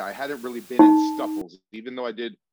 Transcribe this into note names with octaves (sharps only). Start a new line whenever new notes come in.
D#4